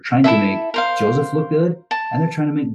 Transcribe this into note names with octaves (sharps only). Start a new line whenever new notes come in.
E4 G#4 A4 E5
A#4 C5 F5
A5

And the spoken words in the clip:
trying to make Joseph look good and they're trying to make